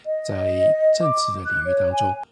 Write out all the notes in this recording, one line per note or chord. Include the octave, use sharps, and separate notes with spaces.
D#5
D6
F#6
C#5
G#5